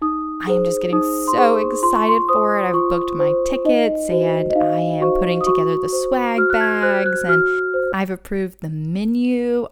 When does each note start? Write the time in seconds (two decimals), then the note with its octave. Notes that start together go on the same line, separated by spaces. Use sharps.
0.02 D#4 D#6
0.47 G#4 C5
0.93 D#4 D#6
1.28 C6
1.37 G#4 C5 C#6
1.83 F4 C6
1.95 C#6
2.09 C6
2.29 C5 D#6
2.74 F4 C#6
3.19 C5
3.65 D#4 D#5
4.11 F#4 C5
4.50 D#5
4.55 D#4 F5
5.01 F#4 C5 C#6
5.41 D#6
5.46 F#4 C#6
5.93 C5
6.37 F#4 F6
6.50 F#6
6.61 G#6
6.83 C5 F#6
7.06 F#6
7.28 F#4 F6
7.74 C5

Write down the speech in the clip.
I am just getting so excited for it. I've booked my tickets and I am putting together the swag bags and I've approved the menu.